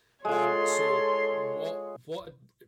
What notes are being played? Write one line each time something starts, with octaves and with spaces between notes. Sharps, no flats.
G#3 F4 A4 C#5 C6